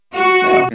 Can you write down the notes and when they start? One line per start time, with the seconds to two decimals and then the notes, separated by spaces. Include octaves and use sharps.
0.13 F#4